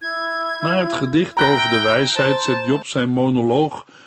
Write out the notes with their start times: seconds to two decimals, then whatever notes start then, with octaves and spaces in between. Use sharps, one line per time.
0.02 E4 G#6
1.37 E4 G5 A#5 F#6 A#6
2.15 C5 A5
2.66 A3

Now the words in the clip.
Na het gedicht over de wijsheid zet Job zijn monoloog